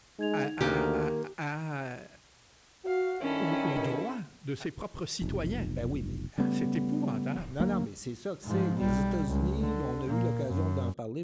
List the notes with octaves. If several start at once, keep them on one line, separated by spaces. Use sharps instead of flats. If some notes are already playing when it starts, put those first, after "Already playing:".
G#3 D#4 G#6 F7
D2 D#3 A#3 G4 A#4
F#4 F5
G2 D#3 C#4 E4 A4
F1 B1
C#3 G3 A3 B3
D2 F#3 A#3
G#2 F3
B1 G3
C#2
D3
A#2 A#3
F#2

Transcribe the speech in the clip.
à- à- à- à- à- au, au droit de ses propres citoyens. Ben oui, mais... C'est épouvantable. Non, non, mais c'est ça que c'est. Les États-Unis, on a eu l'occasion d'en parler.